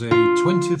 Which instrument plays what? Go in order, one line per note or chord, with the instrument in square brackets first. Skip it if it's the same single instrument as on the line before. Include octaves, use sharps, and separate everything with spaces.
[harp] F4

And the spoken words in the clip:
a 20th